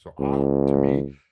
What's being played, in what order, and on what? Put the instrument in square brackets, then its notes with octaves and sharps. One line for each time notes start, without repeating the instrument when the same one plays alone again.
[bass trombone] C#2